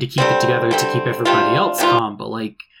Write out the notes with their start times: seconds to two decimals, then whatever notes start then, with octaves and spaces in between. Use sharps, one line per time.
0.18 D3 G3 C4
0.71 D3 G3 C4
1.25 C3 G3 D4 F4
1.78 C3 G3 D4 F4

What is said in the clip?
to keep it together to keep everybody else calm but like